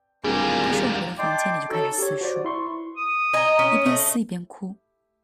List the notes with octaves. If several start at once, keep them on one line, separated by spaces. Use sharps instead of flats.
D1 D#2 G3 D4 F4 G#4 A#4
D#4 D5 G5 A5 C6 D6
C#4 D#4 F#4 A4
G4 C#5
F#4 C5 D5
E4 C6 C#6
D#6
D#5 G#5 A#5
C#4
A3 D#5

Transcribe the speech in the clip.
他说：“我回到房间里就开始撕书，一边撕一边哭，